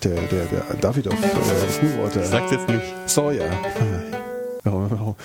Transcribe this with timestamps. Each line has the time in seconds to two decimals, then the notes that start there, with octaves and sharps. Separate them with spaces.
0.17 D3
1.11 A3
1.23 G3
1.35 F#3
1.48 E3
1.61 D3
2.32 F#3
2.68 F#3
3.40 G3
3.52 F#3
3.63 G3
3.76 A3
4.12 B3